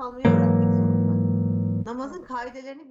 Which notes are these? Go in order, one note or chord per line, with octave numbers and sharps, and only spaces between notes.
G#2 E3 F#3 A#3